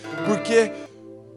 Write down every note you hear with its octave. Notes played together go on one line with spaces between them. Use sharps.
A2
D#3
E3
D4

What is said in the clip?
porque,